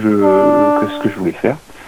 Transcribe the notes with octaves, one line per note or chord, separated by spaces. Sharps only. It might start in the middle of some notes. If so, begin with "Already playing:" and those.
D4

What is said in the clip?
je que ce que je voulais faire.